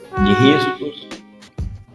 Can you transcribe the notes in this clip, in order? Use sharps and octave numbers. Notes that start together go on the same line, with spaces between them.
F#4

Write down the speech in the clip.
de riscos